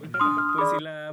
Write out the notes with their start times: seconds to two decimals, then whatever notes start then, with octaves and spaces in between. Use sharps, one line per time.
0.14 F6
0.20 D4 C6 D#6
0.38 F6
0.49 D#6
0.58 G#4 D5 B5 D6